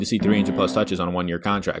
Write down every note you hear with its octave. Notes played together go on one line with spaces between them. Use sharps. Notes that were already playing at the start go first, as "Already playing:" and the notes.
G3 G#3 C4 C#4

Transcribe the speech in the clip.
to see 300 plus touches on a one year contract.